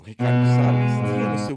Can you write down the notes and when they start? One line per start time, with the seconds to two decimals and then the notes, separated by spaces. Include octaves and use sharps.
0.19 B2
0.62 G#3
1.01 G#2